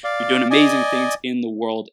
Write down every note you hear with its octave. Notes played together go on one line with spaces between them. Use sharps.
D5 F5
D5 D#5 G#5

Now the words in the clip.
You're doing amazing things in the world.